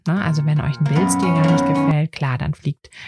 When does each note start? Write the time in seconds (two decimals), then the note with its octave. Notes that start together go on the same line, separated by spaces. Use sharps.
0.16 A#2
0.56 A#2
0.86 A#3
0.95 F#2 B3
1.22 C#4
1.35 D#3
1.44 A#3 B3
1.75 D#3 C#4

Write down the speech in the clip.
Ne? Also wenn euch ein Bildstil gar nicht gefällt, klar, dann fliegt